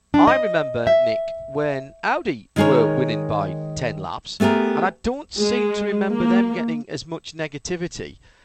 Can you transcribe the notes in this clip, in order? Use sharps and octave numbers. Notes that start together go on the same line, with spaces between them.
D4
D#5
E5
D#3 G#3 G#4 A#4 C#5
A3 B3 G4 G#4 A#4
G#3
A#3